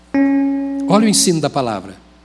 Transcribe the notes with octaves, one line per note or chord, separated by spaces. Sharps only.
C#4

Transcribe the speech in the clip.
Olha o ensino da palavra.